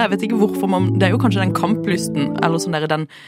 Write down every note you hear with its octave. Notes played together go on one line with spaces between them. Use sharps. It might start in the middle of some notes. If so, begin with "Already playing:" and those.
Already playing: F#3 A4
C#4
F#4
C#4
A2
F#3
A3
E3
E3
A3
D4
G4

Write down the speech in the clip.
Jeg vet ikke hvorfor man Det er jo kanskje den kamplysten, eller sånn der, den